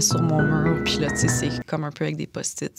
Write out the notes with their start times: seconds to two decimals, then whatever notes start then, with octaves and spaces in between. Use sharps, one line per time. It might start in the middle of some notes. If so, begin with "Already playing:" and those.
Already playing: C#2 G#3
0.11 B2 E6
0.38 C#2 F#6
0.66 C#2 B6
0.86 B6
0.94 G#3
1.08 A#6
1.22 B2
1.28 A6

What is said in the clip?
sur mon mur. Puis là, tu sais, c'est comme un peu avec des post-it.